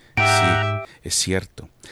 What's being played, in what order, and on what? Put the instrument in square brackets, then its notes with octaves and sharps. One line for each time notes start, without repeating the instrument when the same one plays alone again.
[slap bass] G#2 [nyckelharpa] G4 E5 [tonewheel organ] F#5 G5 A#5 [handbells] D7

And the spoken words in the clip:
Sí, es cierto,